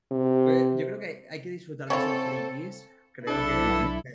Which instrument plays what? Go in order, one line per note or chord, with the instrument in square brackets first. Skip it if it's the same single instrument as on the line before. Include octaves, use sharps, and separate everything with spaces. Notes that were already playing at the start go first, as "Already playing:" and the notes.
[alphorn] C3
[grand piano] C4 [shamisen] C#4 E4 F4 [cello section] A4
[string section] B1 E4 [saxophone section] D4 [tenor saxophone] A4